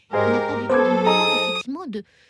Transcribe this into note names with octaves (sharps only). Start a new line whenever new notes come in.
G#2 G4 G#4 A#4 C5 D#5
F#3 B3 A4 C5 D6 G#6
D#4 G#4 A#5 D#6